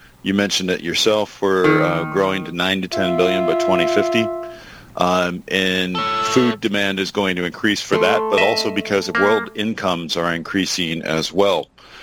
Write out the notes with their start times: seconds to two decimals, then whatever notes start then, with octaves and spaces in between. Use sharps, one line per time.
1.64 D#3
2.92 F4 E5
5.95 A4 C#5 E6
7.92 A3 C6
8.38 D#5 E5
9.15 A#3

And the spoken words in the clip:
You mentioned it yourself. We're uh, growing to 9 to 10 billion by 2050. Um, and food demand is going to increase for that, but also because of world incomes are increasing as well.